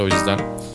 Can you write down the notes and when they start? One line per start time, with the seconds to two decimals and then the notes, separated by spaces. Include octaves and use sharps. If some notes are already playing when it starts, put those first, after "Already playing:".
0.11 G3 D#4 D#5
0.38 A#2